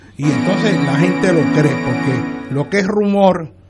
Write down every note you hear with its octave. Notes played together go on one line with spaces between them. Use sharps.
D3 E3 B3 C#4 A#6 D7